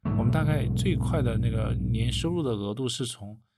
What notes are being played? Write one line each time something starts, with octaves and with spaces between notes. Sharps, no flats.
B1 G#2 D3 A3